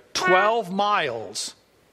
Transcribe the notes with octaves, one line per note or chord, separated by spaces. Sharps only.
F#4